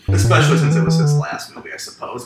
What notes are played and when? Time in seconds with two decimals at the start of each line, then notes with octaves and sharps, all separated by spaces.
0.08 G2
0.24 A#2
0.40 D3
0.50 E3
0.61 D3
0.71 E3
0.87 E3
1.03 D3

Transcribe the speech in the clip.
especially since it was his last movie, I suppose.